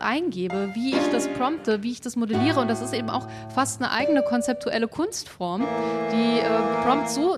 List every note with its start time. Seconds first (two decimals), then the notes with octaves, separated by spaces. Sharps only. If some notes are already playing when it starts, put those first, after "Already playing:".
0.50 F5
0.92 G3 C#4 D4 F4 D#5 F5
2.33 A2 E4 F#4
4.00 D5
5.59 A2 E3 A#3